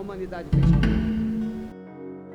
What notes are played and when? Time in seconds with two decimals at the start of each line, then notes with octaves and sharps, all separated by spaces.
0.52 D3
0.63 E3
0.73 G3
0.83 A3